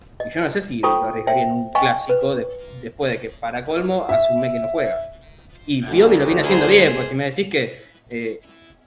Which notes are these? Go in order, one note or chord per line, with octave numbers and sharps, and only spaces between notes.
D#5
F4 A4 C5 G5 C#6 D#6
C5 E5 G5
D#5 F5 G5 G#5 C#6
B4
E5
D2
G#4 C5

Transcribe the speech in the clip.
Y yo no sé si lo arriesgaría en un clásico después de que para colmo asume que no juega. Y Piovi lo viene haciendo bien, pues si me decís que eh,